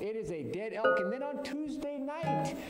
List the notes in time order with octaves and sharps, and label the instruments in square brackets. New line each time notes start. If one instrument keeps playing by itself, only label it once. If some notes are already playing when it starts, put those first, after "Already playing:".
[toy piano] A4 C5
[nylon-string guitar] D#3 C#5 G#5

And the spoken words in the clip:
It is a dead elk. And then on Tuesday night,